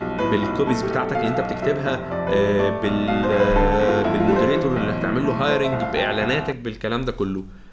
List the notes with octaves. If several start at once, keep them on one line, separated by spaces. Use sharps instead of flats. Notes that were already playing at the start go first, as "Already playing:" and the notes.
Already playing: B1 F3 G3
A2 B4
B1
A3 A4
G4
B1
A4
B2 F5
E5
B1 F5
C3 E5
F1
F2 D5
B4
G3
A3 D5
B1
B2 F5
C5
B1
B4
D3 A4
A4
G1
F4
F2 E4
F4
G3
C5
E3
B1
A2
A3
A3 C5
E5
C2
F5
B2 G5
C2